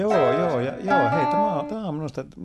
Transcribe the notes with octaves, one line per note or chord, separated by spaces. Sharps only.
G#4 C5 D#5 E5 F#5
B3
C#4 E5
D4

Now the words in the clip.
Joo, joo, ja, joo, hei, tämä on, tämä on minusta